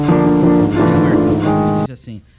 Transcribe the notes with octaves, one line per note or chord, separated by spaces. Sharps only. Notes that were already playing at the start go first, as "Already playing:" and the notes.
Already playing: D3
F3 A#3 D4
D3
F3 A#3 D4
G#2
E3 A3 D4 F4
G#2
E3 A3 D4 F4
G#2
D#3 G#3